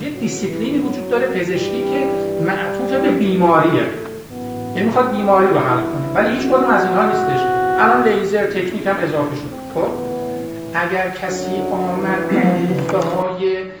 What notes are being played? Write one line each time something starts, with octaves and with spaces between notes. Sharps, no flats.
A2 E3 F#3
E3
F#3
G2 E3 G3
F#2 E3
A3
F#2 E3 B3
C4
G2 E3 E4
F#4
E2 C3 E3
E2 D3 E4
D4
C4
A2 E3 B3
F#2 D3 F#3
E3
F#2 D3 E3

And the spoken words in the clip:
یه دیسیپلینی وجود داره پزشکی که معطوف به بیماریه. یعنی می‌خواد بیماری رو حل کنه. ولی هیچ کدوم از اینها نیستش. الان لیزر تکنیک هم اضافه شد. خب؟ اگر کسی آمد های